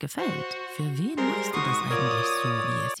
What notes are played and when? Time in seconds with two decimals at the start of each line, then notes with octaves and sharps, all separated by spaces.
0.19 F#4 C5
1.17 G3 G#3 A#4 C5 C6
1.53 G#2 F#4 C#6 D#6 C7
1.91 F4 A#4 C#5 D5